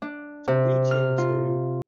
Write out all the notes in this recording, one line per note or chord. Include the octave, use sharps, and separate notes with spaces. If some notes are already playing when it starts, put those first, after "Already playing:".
D4
C3
F6
F4